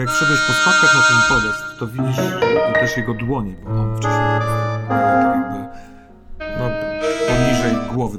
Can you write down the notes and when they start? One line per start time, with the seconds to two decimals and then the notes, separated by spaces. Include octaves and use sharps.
0.07 D#4 F6
1.98 C3
2.18 F#3
2.42 A#4
2.56 D#5
2.75 A#6
3.65 A2
4.04 D4 G#4
4.40 D5 D6
4.90 A#3 C4 G#4 F5
6.41 D#4
7.02 E4 A#4
7.28 B3 D#4
7.59 D3
7.73 D5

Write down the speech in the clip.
jak wszedłeś po schodkach na ten podest, to widzisz też jego dłonie, bo on wcześniej po prostu miał je tak jakby no, poniżej głowy,